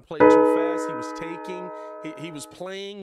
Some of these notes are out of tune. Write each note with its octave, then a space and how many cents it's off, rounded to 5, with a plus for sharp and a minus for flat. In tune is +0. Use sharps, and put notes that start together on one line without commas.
D#4 +0 G#4 +45 B4 -5